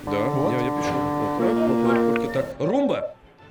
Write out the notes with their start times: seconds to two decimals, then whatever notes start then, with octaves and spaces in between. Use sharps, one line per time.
0.07 D3
1.39 A#2 A#3